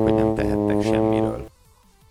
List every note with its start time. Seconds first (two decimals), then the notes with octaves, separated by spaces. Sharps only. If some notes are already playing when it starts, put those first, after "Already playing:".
Already playing: A2
0.38 G#2
0.84 A2